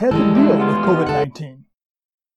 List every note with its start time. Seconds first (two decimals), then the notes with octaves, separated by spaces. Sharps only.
0.11 E3 G3 G#3 A4
0.34 C#2 D4 E4
0.59 B3 F4
0.84 D#4 G4
1.06 A4 F#5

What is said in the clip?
had to deal with COVID 19.